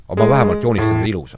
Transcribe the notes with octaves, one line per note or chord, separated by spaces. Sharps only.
G#3
A2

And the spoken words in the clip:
aga ma vähemalt joonistan ta ilusa